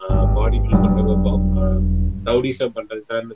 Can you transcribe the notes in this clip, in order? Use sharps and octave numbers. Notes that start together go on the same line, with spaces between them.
G#1 G2
E1 G2 F#3 G3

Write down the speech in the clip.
பாடி பில்ட் பண்றவங்க ரவுடிசம் பண்றதுதான்